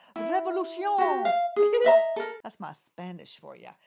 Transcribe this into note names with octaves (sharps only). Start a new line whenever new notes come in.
E4
F#4 G4
F5
G#4
D#5 E5 A#5
A4 A#4